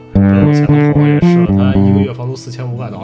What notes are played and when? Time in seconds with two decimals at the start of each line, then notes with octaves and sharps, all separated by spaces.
0.15 G2
0.42 D3
0.69 D3
0.95 D3
1.22 F3
1.49 G2
1.75 G2